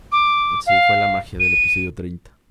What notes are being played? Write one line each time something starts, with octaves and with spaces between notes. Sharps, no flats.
D6
F5
D#7